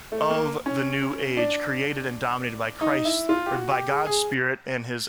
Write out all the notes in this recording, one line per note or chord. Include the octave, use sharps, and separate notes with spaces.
A3
A#3
C#4
D4
D#4
E4
F4
G4
F#4
G4
G#4
G#4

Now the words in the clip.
of the new age, created and dominated by Christ or by God's Spirit and His